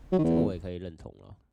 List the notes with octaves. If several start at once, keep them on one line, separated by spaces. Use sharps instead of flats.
F#3
D#3
E2